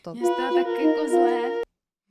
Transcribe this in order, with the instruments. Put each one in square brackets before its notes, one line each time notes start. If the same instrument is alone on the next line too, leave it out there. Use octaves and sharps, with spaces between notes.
[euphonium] F4 [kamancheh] B4
[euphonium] F4
[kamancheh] A#4
[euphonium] D#4
[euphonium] F4 [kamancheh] A#4